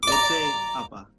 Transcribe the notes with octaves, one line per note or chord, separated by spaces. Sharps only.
D5 A#5 D6